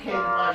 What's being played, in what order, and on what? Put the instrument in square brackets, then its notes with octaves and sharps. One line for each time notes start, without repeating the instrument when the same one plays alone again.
[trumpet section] F4 A#4 D5 F5